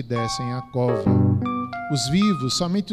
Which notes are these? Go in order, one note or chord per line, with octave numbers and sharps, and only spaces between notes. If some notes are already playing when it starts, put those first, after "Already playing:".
G5 C#6
G4 A4 C#5 D#5
G2 B2
B3 D6
F5
D#6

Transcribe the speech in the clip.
descem à cova. Os vivos, somente